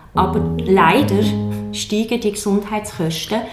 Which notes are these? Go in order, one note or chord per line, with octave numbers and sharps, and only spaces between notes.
E2
E2
A#3
G#3
G#2
G#3